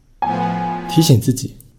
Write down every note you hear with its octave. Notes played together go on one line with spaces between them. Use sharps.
A2 F3 B3 G#5